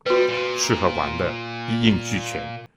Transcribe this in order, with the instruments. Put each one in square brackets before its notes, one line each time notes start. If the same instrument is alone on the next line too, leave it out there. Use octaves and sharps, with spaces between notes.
[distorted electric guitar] G3 [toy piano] F#4 B4
[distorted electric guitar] A#2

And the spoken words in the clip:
吃喝玩乐一应俱全，